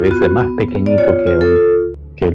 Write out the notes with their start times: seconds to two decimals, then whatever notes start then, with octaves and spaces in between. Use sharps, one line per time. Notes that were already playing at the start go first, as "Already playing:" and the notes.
Already playing: F4
0.11 B3 F#4
0.39 B3
0.69 B3
0.86 D5
0.98 F4 C#5
1.27 F4
1.41 A4
1.55 F4